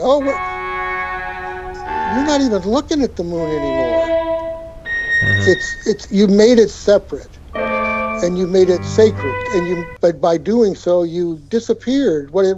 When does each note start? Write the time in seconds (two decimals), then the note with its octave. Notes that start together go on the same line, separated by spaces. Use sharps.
0.21 F#3 F#4 G#5 C#6
1.86 D#2 G5 A5
3.38 E4
4.87 A#6
7.55 A3 C5 D#5 D6
8.55 G2
9.17 B4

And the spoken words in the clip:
Oh, where? You're not even looking at the moon anymore. It's it's you made it separate, and you made it sacred, and you but by doing so you disappeared what it